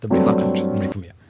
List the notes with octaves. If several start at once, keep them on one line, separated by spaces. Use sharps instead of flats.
G2 F#3 A3 C4